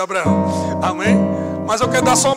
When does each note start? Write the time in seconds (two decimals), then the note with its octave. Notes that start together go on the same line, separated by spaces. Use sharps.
0.24 F#2 D#3 G3 C4 D#4
1.04 F#2 D#3 G3 C4
1.82 C3 F3 A#3 E4
2.02 D#4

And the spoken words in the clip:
Abraão. Amém? Mas eu quero dar só uma